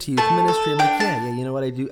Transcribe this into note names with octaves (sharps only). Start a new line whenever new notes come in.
A3 A5
A4
D4 G5
A5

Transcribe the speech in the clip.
to youth ministry. I'm like, yeah, yeah, you know what I do?